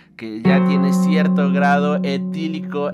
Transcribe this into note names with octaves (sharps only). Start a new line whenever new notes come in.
F#3 C4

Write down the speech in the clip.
que ya tiene cierto grado etílico